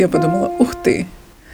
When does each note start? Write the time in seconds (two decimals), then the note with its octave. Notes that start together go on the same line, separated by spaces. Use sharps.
0.14 F4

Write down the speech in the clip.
Я подумала, ух ты,